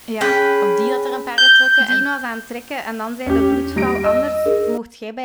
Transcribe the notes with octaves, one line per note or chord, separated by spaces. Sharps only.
C#4 G#4 B4 G5
G6
E2 C#4 G4
D4
G3 A#6 D7
D#5 E6
D4 G#4 A#4